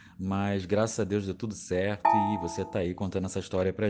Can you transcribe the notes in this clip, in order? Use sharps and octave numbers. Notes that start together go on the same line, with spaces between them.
E4 E5 G#5 A5 D#6